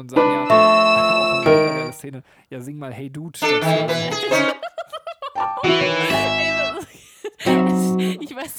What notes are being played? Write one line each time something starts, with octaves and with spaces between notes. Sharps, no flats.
D4 B4
F3 A3 E5 C#6 E6
D#3 A#4 E5 D7
D4 A4
D#3 E3
E3 B4
G#4
C#4 D#4 C5
G5 A5 D6
E3 E4 F#4
D#3 C#5
G#1 E5 G#5
F#3 C4 D#4 F#4